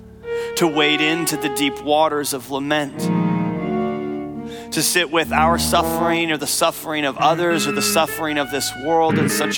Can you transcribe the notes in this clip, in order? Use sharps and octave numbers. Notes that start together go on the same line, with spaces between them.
A#4
F#4
G#4
A#2 D#3 F3 G#3 A3 D#4
D2 D4 F#4 F5
A#3
D#2
E3
D#3
G#3 E6
A4
F#5
A2 D3 E3 G3 G#3 A#3
G#3 D#4 A4